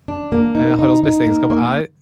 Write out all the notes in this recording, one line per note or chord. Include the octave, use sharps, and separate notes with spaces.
D4
A#3
D#4
D#4
D#4
A#3
A#3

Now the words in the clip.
Eh, Haralds beste egenskap er